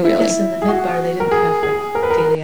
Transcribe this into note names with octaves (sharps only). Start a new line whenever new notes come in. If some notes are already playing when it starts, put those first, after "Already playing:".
E4
G#4
F#4
A#4
G#4
G#4
A#4
B4
A#4